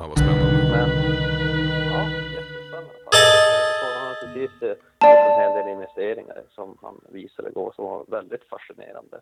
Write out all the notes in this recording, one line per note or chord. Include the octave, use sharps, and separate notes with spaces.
C2 D3 D#3 B4
G#4 A4 D#5 A5
D5 A5